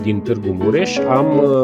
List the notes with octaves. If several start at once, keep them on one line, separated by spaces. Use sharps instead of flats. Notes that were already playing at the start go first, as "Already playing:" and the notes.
Already playing: G#3 A3 B3
F#4
F#4
A3 E4
B3
C#4 G#4
C#4
A3 G#4